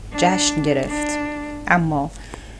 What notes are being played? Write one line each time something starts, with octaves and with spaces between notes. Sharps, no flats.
D4
D4